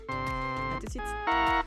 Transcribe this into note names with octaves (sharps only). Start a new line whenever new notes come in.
C3 C6
G#4
E4 A#4 F5 F#5 A#5 C#6